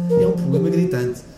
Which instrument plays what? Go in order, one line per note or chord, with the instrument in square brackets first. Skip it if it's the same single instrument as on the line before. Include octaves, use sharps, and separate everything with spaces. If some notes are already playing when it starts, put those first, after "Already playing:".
Already playing: [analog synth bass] F3
[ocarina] A#4
A#4
G4
F#4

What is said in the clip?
é um problema gritante.